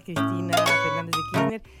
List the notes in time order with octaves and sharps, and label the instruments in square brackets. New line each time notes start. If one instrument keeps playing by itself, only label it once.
[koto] A2 C#4
[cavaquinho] D#5 F5
B4 C#5 C#6
D#6
[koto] C#3 A3 A#4